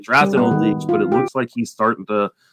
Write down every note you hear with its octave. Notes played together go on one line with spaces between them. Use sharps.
G3
B3
D#3
F4
G4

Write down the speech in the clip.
draft and old leagues, but it looks like he's starting to,